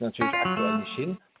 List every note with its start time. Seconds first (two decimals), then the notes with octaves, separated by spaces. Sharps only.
0.21 C#4
0.33 F4
0.45 F#3
0.57 A3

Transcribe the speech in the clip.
natürlich aktuell nicht hin.